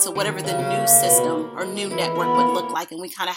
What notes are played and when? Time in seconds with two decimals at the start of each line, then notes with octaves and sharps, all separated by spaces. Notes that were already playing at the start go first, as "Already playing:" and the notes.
Already playing: G3 G4
0.15 D#3 D#4
0.44 C#3 C#4
0.59 C#3 C#4
0.74 A#3
1.03 B2 B3
1.18 A#3
1.61 G#3
1.76 G#3
1.90 E3 E4
2.15 B3 A#4 B4
2.34 A#3 A#4
2.49 C#5